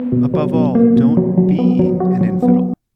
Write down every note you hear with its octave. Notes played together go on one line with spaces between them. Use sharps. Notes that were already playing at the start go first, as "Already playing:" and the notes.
Already playing: B3
B2
F#3
B2
A#3
B2
F#3
F#3
B3
F#3
F#4
F#3
B3